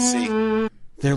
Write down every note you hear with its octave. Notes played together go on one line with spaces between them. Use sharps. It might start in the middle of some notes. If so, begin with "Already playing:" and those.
Already playing: B3
A3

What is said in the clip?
see. They're